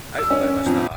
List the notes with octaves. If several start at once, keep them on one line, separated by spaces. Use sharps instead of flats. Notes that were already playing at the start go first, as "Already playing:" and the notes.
E6
C#4
F2